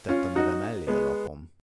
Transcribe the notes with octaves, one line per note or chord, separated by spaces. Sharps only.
C#4 F4
D#4 F#4
G#3 B3